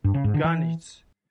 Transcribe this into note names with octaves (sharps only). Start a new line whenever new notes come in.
G2
C#3
G#2
D3
E3